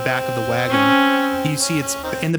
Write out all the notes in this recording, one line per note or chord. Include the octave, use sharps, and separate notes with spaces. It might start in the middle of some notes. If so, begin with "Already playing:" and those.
Already playing: C4
C#4
C#4
C#4
D#3 C4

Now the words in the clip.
back of the wagon. You see it's in the